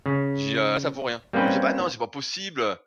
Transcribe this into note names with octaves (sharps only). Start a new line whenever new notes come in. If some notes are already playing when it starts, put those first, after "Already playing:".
C#3
G3 A#3 C4 C#4 B4 G5